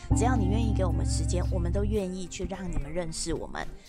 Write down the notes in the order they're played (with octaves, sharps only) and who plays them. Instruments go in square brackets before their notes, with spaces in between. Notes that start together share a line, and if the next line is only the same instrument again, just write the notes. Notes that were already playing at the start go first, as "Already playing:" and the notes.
[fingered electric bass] C2 A2 C4 D4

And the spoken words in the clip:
只要你愿意给我们时间，我们都愿意去让你们认识我们。